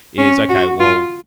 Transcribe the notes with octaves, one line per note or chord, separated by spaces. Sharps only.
C#4
F#4
F4